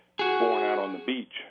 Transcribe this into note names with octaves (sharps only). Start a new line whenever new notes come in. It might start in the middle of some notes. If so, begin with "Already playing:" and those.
F#4 G#4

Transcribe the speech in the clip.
born out on the beach.